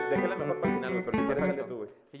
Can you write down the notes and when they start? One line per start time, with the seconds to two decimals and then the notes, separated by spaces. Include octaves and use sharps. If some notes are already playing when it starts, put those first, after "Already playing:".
Already playing: F#4 A4
0.15 G3 B3
0.39 D3
0.65 G3 B3
0.89 F#3
1.14 A3 C#4
1.39 F#3